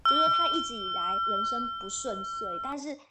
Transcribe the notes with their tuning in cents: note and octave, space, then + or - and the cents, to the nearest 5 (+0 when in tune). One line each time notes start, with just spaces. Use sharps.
E6 +45